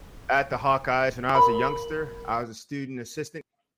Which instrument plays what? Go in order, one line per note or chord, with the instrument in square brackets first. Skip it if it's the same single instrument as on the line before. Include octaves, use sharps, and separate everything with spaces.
[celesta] A#4 [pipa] B5